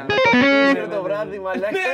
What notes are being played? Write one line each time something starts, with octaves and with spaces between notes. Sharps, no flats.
G#4
C5
A#4
B3
C#4